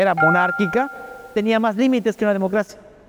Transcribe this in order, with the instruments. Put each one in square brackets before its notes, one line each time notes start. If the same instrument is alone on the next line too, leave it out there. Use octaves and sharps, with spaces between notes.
[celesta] G5 F6